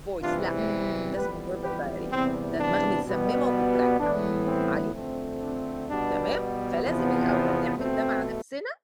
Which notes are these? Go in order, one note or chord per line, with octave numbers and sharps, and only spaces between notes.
E2 C3 E3 G3 C4 D4 F4
F2 E3 G3 B3 G4 B4
G4 B4
E2 C3 G3 B3 C4
D4
B2 G3 B3
A2 E3 B3 D4
C4
F2 D3 A3 C4
D4
B2 G3 B3 D4
E2 C3 F3 B3
C4
B2 A3 C4